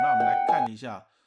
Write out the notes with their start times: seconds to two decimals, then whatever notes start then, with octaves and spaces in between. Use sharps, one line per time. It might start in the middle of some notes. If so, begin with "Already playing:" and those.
Already playing: F#5
0.20 G5
0.49 G#5